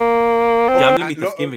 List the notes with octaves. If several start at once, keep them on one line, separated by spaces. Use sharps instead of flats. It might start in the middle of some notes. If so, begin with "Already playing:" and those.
Already playing: A#3
C4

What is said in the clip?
אוקיי, גם למתאפקים לא...